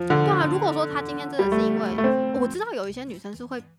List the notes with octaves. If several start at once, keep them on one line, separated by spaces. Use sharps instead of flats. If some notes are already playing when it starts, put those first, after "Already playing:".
Already playing: F3
D3
G3
A3
A3
C4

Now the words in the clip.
对啊，如果说他今天真的是因为我知道有一些女生是会